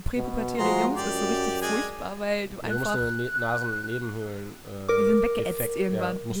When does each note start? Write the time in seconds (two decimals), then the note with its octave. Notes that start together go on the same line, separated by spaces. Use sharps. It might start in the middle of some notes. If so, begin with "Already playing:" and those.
0.16 B2
0.58 F3 G#3 F#4 A#5 C6
0.96 F#2 G4 D5
1.62 G#3 D5 G#5
2.69 F#6
4.89 A#4 D6